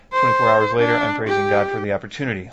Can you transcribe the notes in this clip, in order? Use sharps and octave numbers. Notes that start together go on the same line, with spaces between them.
C5
D4
G4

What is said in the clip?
24 hours later, I'm praising God for the opportunity.